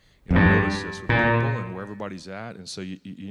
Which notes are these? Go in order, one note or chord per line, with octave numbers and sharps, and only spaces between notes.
F2
G2
A#2